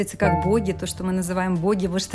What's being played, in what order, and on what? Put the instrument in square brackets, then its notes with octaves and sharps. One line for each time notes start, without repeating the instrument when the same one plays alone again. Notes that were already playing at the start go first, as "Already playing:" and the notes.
[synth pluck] E2 D#3 A#4 F5 A5 C#7